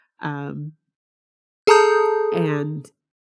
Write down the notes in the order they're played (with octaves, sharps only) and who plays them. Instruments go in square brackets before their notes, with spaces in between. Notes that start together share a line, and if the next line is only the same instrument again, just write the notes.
[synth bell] G#4 A4 A5 A#5 D#6 G6